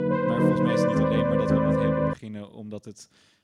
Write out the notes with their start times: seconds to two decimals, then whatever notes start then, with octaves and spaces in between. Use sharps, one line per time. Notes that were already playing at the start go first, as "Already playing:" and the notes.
Already playing: D3 F#3 A#3 D#4 B4
0.10 C5
0.38 D3 F#3 A#3 D#4 C5
0.66 D5
0.93 D#2 D#3 G#3 C4
1.48 D#2 D#3 G#3 C4